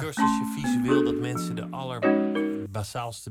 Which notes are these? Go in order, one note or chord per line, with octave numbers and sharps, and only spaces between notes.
A3 C#4 A5 C6
B3
D4 F#4 G#4 A4
F3
G#3 C#4 D#4 F#4 C#5 D#5
D#4 A#4